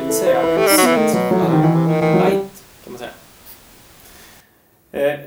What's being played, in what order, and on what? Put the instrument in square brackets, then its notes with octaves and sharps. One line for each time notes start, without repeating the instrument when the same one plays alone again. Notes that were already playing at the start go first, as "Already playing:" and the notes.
Already playing: [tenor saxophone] E3
[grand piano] A4
C5
B4
[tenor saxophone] A3 [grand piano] G4
[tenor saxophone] G3 [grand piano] D#4
[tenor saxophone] F#3
[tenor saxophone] E3 [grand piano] B3
[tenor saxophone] D#3 [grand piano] A3
[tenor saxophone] B2 [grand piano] F#3
[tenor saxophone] A2 [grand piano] F#3
[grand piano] E3
[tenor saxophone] C3 [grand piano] D#3
[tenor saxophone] B2 [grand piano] E3
[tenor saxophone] C3
D#3
[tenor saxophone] D#3 [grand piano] E3
[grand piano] F#3
G3